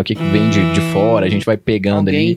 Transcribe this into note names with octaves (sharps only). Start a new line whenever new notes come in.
E3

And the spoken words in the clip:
O que que vem de, de fora, a gente vai pegando Alguém ali.